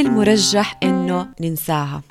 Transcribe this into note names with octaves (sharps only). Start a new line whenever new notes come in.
C3
C4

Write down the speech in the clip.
المرجح إنه ننساها.